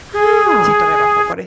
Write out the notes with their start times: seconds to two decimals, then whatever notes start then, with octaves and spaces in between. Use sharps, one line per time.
0.15 G#4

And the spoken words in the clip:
Ah. Sitten oli raflapodi.